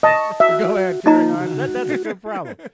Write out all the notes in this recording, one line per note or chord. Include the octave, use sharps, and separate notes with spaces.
D#5 A5 C#6
F#4 E5
A#3 D#4 F4 D#5 A#5
F#4